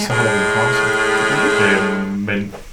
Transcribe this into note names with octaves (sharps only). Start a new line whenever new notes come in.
A2 G#3